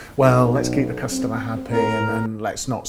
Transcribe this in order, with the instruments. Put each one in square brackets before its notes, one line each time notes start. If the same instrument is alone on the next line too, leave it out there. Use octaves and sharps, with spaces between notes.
[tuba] B1
C4
[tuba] A2 [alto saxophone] A#4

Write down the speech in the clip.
well, let's keep the customer happy and, and let's not.